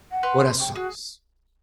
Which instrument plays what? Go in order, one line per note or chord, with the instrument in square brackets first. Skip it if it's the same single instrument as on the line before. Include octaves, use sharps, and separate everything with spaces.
[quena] F#5
[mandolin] B4 C6 F6
[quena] G5 [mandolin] C#6
[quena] F#4 [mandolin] G#4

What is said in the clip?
orações.